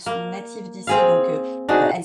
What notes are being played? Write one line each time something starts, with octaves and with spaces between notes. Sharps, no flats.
A#3
C4 G#4 F5
D4 D#4 F#4 G#4